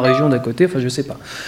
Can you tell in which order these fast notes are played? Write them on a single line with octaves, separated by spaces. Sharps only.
E5 D#6 D6